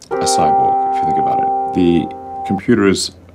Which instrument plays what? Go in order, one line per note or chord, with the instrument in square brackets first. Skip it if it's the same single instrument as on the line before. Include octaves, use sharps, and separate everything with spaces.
[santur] C4 G4 A#4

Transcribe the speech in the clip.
a cyborg, if you think about it. The computers